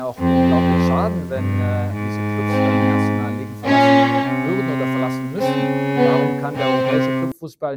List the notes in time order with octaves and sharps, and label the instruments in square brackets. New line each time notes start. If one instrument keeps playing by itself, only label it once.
[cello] F2 [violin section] C4
[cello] G2
G#2
[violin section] C4
[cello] A#2 [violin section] C#4
[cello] C3
[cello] C#3 [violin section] C4
[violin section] B3
[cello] C3 [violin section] C4
[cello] C3